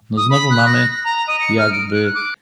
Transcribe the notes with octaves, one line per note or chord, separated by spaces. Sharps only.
D#6
B5
F#6
A#6
A#6
A#5
D#5
C#7
F6
D7
F#6
D6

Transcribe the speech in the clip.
No znowu mamy jakby